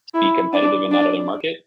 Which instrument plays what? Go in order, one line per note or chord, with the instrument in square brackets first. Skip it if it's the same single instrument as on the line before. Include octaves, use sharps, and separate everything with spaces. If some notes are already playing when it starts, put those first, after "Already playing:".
[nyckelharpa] E4
D4
D4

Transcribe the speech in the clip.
be competitive in that other market.